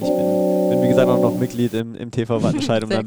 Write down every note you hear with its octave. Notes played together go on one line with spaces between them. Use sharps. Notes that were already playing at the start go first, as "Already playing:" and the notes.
F#3 C4 D4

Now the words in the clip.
Ich bin, bin wie gesagt auch noch Mitglied im, im TV Wattenscheid, um da ein